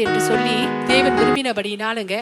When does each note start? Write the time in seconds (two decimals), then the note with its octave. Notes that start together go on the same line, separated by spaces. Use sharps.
0.05 D#3 F#4
0.34 B3
0.62 G#3
0.89 E2 F#4
1.17 D#3 G#4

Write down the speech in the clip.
என்று சொல்லி தேவன் விரும்பினபடியினாலுங்க